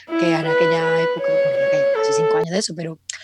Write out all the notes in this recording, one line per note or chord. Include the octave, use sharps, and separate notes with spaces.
E4
B4
B4
C#5
C#5
A4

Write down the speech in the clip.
que en aquella época, bueno, en aquella época, hace cinco años de eso, pero